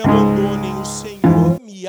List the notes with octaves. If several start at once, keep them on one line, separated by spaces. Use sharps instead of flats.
C#2 G#2 G#3
F2 G#2 E3 F4